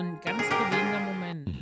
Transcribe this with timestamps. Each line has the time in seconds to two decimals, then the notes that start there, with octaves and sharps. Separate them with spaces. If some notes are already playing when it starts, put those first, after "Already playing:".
Already playing: F4 G#4
0.27 A#4
0.39 G#4
0.51 G4 A#4
0.72 F4 G#4